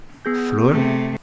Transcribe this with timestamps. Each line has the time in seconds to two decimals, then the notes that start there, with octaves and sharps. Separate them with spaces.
0.25 B3 G#4 G6
0.70 C3 A3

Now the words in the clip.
A flor